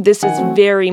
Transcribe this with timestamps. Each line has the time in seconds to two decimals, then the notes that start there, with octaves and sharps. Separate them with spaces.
0.22 D#3 F#5 G#5
0.37 F#3 A3 C4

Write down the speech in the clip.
this is very